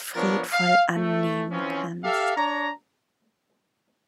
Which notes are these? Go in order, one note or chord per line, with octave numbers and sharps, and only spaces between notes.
F3 B3 D4 A#4 C#5
F5
A3
E3 F3 C4 C#4
G4 A4 E5 F5
D4 C#5 A#5